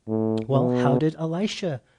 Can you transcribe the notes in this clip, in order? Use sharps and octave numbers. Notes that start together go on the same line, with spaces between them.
A2
B2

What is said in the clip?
Well, how did Elisha